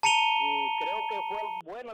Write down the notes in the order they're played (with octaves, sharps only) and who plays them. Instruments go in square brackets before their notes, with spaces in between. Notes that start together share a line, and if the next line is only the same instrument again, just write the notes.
[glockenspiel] A5 A#5 C#7 D#7 F7 G7